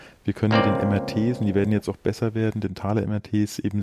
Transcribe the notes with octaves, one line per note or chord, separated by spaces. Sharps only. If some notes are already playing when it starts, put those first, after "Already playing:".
C#2 A#3 C4 D5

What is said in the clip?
wir können mit den MRTs, und die werden jetzt auch besser werden, dentale MRTs eben